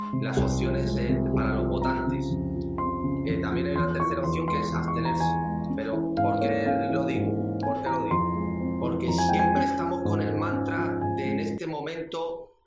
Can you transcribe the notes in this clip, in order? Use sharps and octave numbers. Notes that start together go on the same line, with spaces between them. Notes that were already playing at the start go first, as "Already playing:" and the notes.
Already playing: G#3 C6
C3
C2
F3
G#3
C3
C2
F3
C4 A#5
C#3
F2
F3
C4 C6
C#3
F2
F3
E2 C6
E3 C#6
E2 C6
G#3 C6
E2
C#6
E3
A#5
E2 G#5
G#3
C#4
E3
G#2 F5
A#3 C#5
C#4 F5
E3
G#2
A#3
C4 G#5
E3 A#5
F2 C6
G#3
C4
E3
F2 A#5
G#5
G#3 G5
G#5
C#4
F3
G#2
G#3
C#4
F3
G#2 G#5
G#3